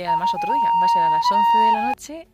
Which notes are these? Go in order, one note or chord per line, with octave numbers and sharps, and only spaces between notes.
A#5
A#5
G#5
A#5
B5
A#5
G#5